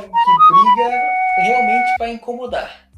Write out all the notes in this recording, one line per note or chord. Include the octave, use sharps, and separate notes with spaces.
A#5
B5
D#6
C#6
B5
A#5
F#5